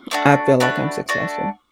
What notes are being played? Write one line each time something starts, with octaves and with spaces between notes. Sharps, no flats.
A3 D4 F#4 D5
A3 D4 F#4 B4
A3 D4 F#4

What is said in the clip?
I feel like I'm successful.